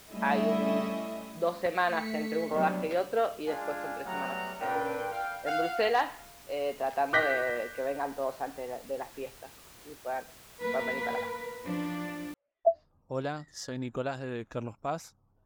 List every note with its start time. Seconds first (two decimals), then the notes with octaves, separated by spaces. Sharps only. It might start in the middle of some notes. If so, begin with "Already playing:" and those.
0.11 G3 A3 C#4 E4 D#5 E5
1.84 A3 B6 C#7
2.51 C3 F#3 G3 B3 D4
3.48 G#3 D4 F4 G#5
4.05 F#3 G3 A3 B3 F#5 A#5
4.60 A#2 D4 A4 B4 G5
5.11 F5 G5
5.46 F5 F#5
7.13 D6 F#6 G6 A#6 B6
10.62 A#3 A#4 B4
11.64 F3 D4